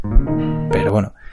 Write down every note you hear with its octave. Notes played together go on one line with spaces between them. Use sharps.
G#2
A#2
C#3
A#2 D#3 D#4
A#4